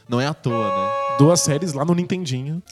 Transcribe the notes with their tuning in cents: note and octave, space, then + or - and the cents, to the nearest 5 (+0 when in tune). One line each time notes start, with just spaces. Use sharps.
C#5 +0 G#5 +0